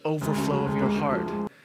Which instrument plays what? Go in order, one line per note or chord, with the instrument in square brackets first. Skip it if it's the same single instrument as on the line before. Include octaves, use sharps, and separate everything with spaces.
[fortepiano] D2 [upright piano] G#3
[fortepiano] C#3 [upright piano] A3
[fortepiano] F#3 [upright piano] A3
[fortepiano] D2 [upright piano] G#3
[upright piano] G#3 [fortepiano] A#3
[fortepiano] D3 [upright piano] A3
[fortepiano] F3 [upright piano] A3
[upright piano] G#3